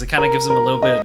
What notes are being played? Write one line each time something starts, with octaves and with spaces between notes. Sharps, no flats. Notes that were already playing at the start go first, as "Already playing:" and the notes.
A#4
A#4
D#5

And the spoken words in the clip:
it kind of gives them a little bit of